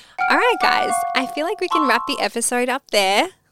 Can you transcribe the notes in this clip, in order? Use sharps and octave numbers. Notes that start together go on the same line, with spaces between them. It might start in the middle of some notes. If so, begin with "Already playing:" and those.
F#5 G5 F6 D7
F#5 D6 F#6 C#7
F5 C#6
A5 C6 C#6 E6